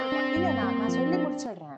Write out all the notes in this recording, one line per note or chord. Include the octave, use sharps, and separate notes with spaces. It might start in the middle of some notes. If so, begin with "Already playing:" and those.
Already playing: C4
D4
G2
A#3
F3
D4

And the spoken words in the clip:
இல்ல நான் நான் சொல்லி முடிச்சிடுறேன்.